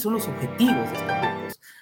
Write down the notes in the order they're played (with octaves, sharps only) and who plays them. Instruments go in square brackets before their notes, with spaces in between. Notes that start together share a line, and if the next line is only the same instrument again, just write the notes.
[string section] G2 E3 G3 A#3
[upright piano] G5 G6
D5 D6
G5 G6
A5 A6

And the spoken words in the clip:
son los objetivos de estos grupos.